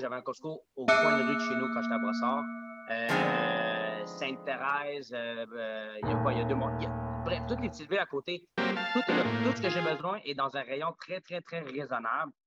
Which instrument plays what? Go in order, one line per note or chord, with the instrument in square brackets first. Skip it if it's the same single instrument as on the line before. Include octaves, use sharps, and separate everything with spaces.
[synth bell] A#3 E5 D6 E6 F#6 C#7
[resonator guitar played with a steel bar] D3 F3 G#3 B3 C4 D#4
[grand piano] D#1 D#2 A3
[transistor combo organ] F#3 G3 A#3 C4 G4
F5 A5
F3 G#3 A#3 C4 D4 F#4
A2 A#3
F4 G#4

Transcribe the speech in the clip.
J'avais un Costco au coin de rue de chez nous quand j'étais à Brossard. Euh, Sainte-Thérèse, euh, euh, il y a quoi? Il y a deux mois. Bref, toutes les petites villes à côté, tout est là. Tout ce que j'ai besoin est dans un rayon très, très, très raisonnable.